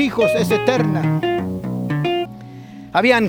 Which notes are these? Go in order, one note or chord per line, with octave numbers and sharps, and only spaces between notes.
D#5
F2
G#4
D#3
D#3
F4
F#2
B1
D3
F4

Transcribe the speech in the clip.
hijos es eterna. Habían